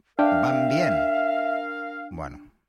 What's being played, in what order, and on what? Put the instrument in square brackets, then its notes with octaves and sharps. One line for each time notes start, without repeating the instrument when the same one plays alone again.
[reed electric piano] D4 G5 [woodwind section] A#4 F5 [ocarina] E5